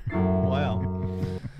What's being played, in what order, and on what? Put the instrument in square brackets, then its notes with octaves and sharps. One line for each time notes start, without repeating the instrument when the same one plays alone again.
[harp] F#2 A2 E4 A6 C7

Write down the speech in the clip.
Wow.